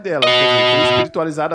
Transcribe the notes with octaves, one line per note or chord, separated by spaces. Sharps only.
F#4 D#5